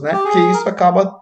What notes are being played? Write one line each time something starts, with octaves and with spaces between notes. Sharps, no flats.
G4
G#4
A#4